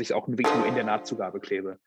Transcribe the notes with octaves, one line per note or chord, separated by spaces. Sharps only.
D3 F3 D#4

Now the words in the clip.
ich es auch wirklich nur in der Nahtzugabe klebe.